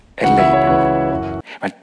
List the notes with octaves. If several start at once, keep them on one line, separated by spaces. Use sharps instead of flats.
C#2 C#3 E3 F#4 F#5
E4 E5
C#5
C#2 C#3 E3 F#4 F#5
F#2 E3